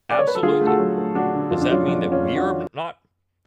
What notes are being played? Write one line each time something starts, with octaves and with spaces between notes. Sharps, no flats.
D5
C#5
B4
A4
D3 F4 G#4
A3
F#4 A4
F#3
A3
D3 D4 F#4
D3
F2 F4
D4
F#3 C#4 F4
F2 D4
F2
C#4 F4
F2
D4 F#4